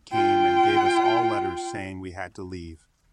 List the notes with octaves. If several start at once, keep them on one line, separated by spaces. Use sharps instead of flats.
F4 G5